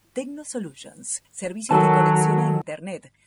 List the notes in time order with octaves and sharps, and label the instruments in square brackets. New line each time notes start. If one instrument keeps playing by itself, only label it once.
[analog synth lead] D#3 [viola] F#3 [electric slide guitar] A4 G#5 A5